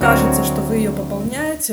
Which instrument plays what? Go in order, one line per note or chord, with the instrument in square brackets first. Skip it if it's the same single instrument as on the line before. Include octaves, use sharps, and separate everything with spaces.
[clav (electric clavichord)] D2 F#3 C4 F#4 A#4 A#5